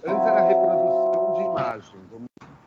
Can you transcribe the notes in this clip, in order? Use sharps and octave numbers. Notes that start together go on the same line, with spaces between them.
F#3 C4 E4 F4